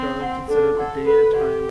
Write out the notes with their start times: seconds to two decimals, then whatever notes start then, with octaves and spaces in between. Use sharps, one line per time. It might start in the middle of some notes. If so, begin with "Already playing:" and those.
Already playing: C4
0.20 F#5 C6
0.48 D4 A4
0.77 A4 D5 F#5 C6
1.06 A4 B4
1.33 G4 D5 F#5 C6